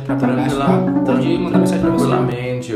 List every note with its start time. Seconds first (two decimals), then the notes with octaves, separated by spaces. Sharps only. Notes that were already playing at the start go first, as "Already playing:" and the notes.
0.09 C#4
0.23 B3
0.38 D4
0.67 F#3
0.87 C#4
0.96 D4
1.11 B3
1.26 D4
1.54 F#3 D4
1.83 E4
1.98 B3
2.12 F#4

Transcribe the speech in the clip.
trabalhar, tá, pode mandar mensagem para você. Tranquilamente,